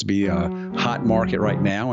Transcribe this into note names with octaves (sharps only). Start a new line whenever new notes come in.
F#3
C#3 G3 A#3
C#2 F#3
G2 A#2 C#3 F3 G3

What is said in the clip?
to be a hot market right now.